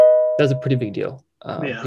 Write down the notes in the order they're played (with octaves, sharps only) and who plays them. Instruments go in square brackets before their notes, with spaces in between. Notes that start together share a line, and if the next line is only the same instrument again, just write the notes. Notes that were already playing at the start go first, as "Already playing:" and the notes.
Already playing: [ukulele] B4 D#5